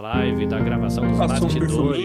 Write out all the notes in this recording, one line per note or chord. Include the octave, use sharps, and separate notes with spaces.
F2 C3 G#3
C2 A#2 F3 A#3
C2 A#2 F3 A#3
F1 D#2 D#3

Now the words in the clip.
live da gravação dos Passou um bastidores.